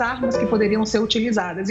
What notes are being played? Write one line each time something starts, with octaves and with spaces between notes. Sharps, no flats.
C5
F3 B4 D5